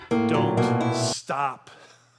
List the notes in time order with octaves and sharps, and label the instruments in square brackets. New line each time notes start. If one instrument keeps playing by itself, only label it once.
[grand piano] A2 [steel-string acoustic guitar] A#3
[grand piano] A#2 [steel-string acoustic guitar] F#3
[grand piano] B2 [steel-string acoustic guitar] A#3
[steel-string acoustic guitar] E4